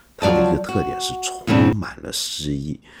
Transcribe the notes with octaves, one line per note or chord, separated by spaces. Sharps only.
F3 F#3 D5 A5
F#4
E2 G2 C#3 C4 D4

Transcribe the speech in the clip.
他的一个特点是充满了诗意，